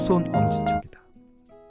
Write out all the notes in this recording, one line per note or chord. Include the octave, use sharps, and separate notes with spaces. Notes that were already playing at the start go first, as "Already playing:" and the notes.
Already playing: A#2 F3 C4 D#4 D#5
D#2 D#3 G#3 D#4 F5
F5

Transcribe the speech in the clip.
손 엄지척이다.